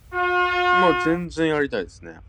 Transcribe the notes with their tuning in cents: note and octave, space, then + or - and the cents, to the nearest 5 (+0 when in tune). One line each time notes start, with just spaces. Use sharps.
F4 +45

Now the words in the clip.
もう全然やりたいですね。